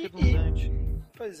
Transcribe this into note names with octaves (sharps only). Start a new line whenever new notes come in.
G1 D#2